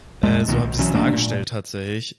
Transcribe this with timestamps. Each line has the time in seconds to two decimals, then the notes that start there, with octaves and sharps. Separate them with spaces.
0.23 F2 A#2 G#3 A3
0.48 C2 B2 D#3
0.62 B1
0.79 B1 E3 F#3 C#4
0.95 A1 A3 A#3 D4
1.13 A#2